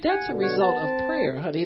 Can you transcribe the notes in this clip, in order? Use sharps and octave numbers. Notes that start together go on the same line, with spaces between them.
F#5 G#5
B2 D3
C#5 F#5
B3 A5
C4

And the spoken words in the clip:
That's a result of prayer, honey.